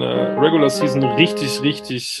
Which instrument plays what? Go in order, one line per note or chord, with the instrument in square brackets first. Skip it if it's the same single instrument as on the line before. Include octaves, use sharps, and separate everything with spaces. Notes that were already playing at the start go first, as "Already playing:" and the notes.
[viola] G3 [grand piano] D#4
[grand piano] G#4
[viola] G#3
[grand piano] D#5
[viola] G3
[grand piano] C5
[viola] G#3 [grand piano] G#4